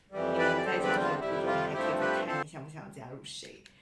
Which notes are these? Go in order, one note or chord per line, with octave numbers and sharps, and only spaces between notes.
F2 E3 G3
B4 D5
D5
E2 D3 G3 C4 A4 C5
B4 D5
F4
F2 C3 G3 E4
F4
G2 F3 A3 C4 E4 G4
G4 B4
D3 F3 C4 A4 C5